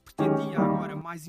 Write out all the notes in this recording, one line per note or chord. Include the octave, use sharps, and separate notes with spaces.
D#3 G#3 C#4 G4
D#3 G3 A#3